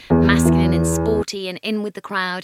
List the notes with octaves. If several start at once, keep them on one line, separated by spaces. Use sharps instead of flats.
E2
E3